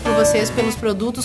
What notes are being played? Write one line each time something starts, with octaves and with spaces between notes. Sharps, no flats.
B2 D4
B2
B3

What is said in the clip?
por vocês pelos produtos?